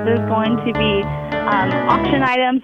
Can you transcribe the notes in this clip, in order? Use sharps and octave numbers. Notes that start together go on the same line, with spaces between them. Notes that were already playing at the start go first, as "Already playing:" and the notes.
Already playing: G#2 G#3
A3
D3
D2 D4
D2
A3 D4
C#4
B2
D4
C#2 E4
F#4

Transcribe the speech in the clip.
There's going to be um, auction items.